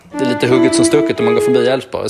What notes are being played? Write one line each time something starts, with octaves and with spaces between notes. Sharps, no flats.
D4
E4
G#4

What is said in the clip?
det är lite hugget som stucket om man går förbi Elfsborg.